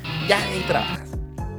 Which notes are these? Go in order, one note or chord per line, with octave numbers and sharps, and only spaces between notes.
D#3 E3
C#5 F5
B4
D#2 A#3
G#3 A4
F3 D#4